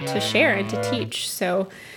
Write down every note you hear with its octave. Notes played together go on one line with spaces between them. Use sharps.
C#3 B4 D#5 G5
A2
B4 D5 F5
A2